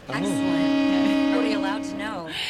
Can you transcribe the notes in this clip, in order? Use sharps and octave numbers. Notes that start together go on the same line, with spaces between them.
C#4 D#4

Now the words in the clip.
Oh. Excellent. Yeah. What are you allowed to know?